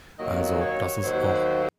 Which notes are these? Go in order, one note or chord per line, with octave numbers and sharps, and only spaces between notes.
D#2 D#3 F#3 A#3 D#5
C#5
D#2 D#3 F#3 A#3 C5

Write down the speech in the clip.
Also das ist auch